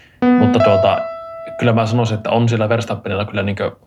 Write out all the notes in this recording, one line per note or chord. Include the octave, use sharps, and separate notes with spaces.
B3
E5